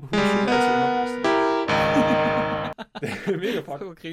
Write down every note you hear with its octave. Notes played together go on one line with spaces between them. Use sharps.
G3 G#3
B3 A#4 F#5
E4 G4 A#4
G#1 C#2 D#3